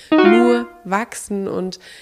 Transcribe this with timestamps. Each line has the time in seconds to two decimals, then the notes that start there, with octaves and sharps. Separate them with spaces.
0.12 D#4
0.18 F#4
0.25 F4